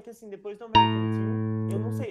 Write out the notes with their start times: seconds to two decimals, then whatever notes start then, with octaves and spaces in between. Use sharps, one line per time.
0.75 A2 A#5